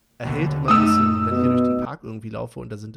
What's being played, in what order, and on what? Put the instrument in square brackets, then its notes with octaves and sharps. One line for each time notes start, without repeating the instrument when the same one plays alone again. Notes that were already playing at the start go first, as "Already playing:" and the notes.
[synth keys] D#2 B2 D3
[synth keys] F#2 A3 D#4 [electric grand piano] D#6 E6
[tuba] B2